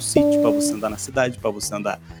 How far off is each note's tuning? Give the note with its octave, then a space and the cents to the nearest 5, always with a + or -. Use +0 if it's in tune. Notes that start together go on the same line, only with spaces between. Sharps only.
D4 -10